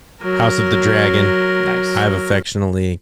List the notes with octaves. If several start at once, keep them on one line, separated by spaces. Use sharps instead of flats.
F#3 A#4